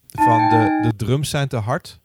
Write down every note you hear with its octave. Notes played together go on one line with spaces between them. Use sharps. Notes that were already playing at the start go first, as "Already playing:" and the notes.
D#4 A5
G#5
G5
D#4
G#5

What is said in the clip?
van de, de drums zijn te hard.